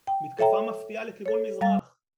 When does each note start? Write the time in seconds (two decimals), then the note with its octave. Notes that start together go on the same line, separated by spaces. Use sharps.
0.07 G5
0.39 A4 C#5 E5 G5 A#5
1.26 A4 C#5
1.61 G3 F5 A#5 A6